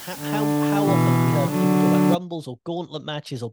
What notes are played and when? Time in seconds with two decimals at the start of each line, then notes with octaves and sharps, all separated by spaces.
0.20 D3
0.85 B2 E3
1.49 D3 F#3